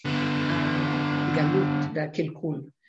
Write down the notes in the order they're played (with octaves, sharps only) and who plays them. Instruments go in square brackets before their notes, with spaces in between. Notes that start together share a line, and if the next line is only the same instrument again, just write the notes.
[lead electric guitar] D3 B3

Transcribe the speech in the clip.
הגלות והקלקול.